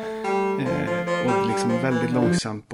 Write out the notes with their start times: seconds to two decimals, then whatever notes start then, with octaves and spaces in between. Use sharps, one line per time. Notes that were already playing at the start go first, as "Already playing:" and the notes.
Already playing: A3
0.24 G3
0.65 F3
0.87 F3
1.07 F3
1.28 G3
1.49 G3
1.69 F3
1.90 E3
2.11 D3
2.22 F3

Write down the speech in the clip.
Eh, och liksom väldigt långsamt.